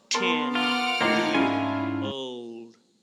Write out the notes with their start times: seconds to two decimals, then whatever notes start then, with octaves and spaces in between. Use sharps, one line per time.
0.14 B3 A#4 A5 C6
0.55 F4 F#5 D6 F6
1.01 A2 A#3 C4 D#4 F4 G4 A#5
1.34 G#2 C#4 D4 E4 F4 G#5